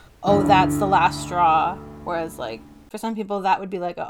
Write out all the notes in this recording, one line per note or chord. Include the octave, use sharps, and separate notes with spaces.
A1 D2 G2